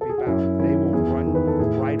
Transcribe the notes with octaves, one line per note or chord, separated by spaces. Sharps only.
A4
G#4
F#4
F#2 C#4 E4
D#3 C#4 E4
E2 E4 G#4
D#3
B4
A4
A2 E4 G#4